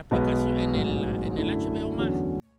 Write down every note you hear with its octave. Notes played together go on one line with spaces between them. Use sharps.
B1 B2 G#3 B3
A1 G#2 F#3
F#2 D3 A3 E4
E2 D3 F#3 C#4 F#4